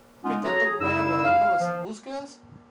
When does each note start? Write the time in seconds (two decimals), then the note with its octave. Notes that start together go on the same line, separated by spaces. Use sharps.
0.24 G#3 A#3 B3 C#4 D#4 F4
0.45 F#4 G#4 A4 C#5 A#5
0.64 G#4
0.81 F#2 C#3 G3 D#4 E4 E6
1.24 F5
1.60 F3